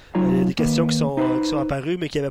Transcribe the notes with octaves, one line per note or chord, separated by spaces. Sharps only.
F#3 D#4 F4 C#5 A#5
D#3 A#3 B4
D#4 E4 A4 B4 C5 B5